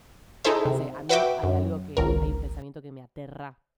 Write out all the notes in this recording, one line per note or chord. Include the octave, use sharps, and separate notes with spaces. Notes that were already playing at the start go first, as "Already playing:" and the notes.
D#4 E4 G#4 A4 C5 E5
C3
F#4 B4 E5 F#5 G5 D6
F#2
G#1 C#2 A#4